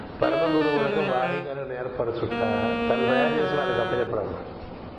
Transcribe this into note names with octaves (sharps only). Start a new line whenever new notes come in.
D#4
E4
D#4
D4
A3
G3
G#3
G3
F#3
F3
A#3
B3
A#3
F#3